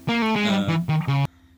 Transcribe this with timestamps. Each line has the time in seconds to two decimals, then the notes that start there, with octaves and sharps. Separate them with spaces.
0.09 A#3
0.22 A3
0.36 G#3
0.49 G3
0.68 E3
0.89 D#3
1.08 C#3